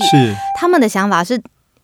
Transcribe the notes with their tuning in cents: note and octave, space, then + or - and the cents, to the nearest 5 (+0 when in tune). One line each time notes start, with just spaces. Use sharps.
G5 +10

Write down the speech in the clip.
是他们的想法是，